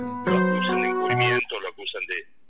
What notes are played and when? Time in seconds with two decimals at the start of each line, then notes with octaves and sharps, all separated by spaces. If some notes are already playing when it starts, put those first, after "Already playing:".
Already playing: B3
0.27 F#3 C5
0.68 B3 F#4
1.09 B2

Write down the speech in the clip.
lo acusan de encubrimiento lo acusan de,